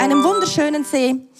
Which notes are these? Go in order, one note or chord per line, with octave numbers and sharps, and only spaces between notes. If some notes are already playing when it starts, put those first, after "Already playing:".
Already playing: G3
D6
E6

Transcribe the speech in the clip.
einem wunderschönen See,